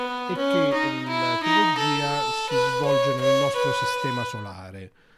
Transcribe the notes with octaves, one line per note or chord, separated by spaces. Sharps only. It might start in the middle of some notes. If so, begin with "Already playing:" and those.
Already playing: B3
C#4
D#4
E4
D#4
A4
B4
C#5
C#5
B4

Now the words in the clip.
è che la trilogia si svolge nel nostro sistema solare.